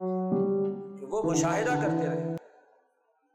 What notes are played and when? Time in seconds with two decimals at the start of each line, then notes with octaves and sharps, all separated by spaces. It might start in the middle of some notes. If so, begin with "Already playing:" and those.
Already playing: F#3
0.32 G3
1.23 E3
1.33 D3
1.39 E3
1.70 D3
1.85 E3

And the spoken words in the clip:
کہ وہ مشاہدہ کرتے رہے